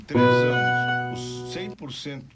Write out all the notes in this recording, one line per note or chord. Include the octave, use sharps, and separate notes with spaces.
B2 B3 B4
F#5